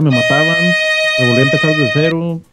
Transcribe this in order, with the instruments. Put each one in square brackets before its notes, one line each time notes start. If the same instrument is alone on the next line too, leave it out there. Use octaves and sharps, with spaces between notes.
[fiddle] D#5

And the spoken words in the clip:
Me mataban. Volví a empezar desde cero.